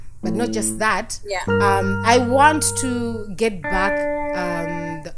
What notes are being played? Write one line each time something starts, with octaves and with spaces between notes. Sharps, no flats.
A2
G2 A#4 A#5 F6
D4